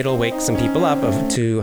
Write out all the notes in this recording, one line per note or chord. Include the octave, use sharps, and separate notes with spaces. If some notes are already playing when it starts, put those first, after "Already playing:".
C4
D#4
C#4
C4
A3